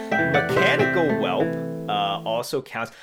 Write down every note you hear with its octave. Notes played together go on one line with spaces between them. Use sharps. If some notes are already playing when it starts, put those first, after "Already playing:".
Already playing: A3 C4
E5 G5
E3
D5 F#5
C3
C5 E5
C4 E5 G5
A3
E3